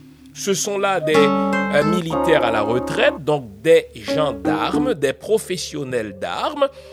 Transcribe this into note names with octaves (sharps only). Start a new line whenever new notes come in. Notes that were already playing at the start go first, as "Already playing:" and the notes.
D#5
G3 C#4 A4
C5
G#3 A4
F3 C#4 D#4 A#5
C#4
D#3
D3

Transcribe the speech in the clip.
Ce sont là des euh, militaires à la retraite, donc des gendarmes, des professionnels d'armes,